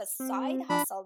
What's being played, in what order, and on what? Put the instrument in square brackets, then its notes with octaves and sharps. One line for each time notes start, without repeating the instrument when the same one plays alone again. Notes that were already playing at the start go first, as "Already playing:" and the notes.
[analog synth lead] C4
[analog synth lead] F3 [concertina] D4 B5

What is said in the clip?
a side hustle